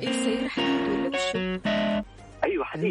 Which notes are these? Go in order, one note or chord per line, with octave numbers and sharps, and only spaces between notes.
A#3 C4
C#4 F4 A#4 A#5
C#5 F#5
F#3
G#3 D4 D#5 E5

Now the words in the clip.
أي السيارة حديد ولا وشو؟ أيوة يعني حديد.